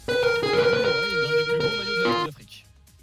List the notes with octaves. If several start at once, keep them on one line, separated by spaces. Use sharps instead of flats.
B4
A#4
G#4
A#4
B4
A#4
B4
A#4
A#4
F4